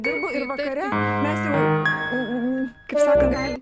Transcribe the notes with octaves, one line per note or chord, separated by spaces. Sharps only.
C#7
G#2
D#3
G#6
D4
C2
C7